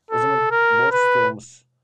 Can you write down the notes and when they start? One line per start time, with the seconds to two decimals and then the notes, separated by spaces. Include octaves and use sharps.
0.11 A4
0.51 A#4
0.92 B4